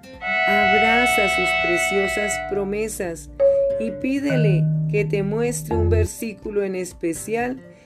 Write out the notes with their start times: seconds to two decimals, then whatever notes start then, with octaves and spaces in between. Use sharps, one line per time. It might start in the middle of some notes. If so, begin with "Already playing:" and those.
0.23 E5 F#5
3.40 C#5
4.30 D#3
5.71 F2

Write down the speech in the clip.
Abraza sus preciosas promesas y pídele que te muestre un versículo en especial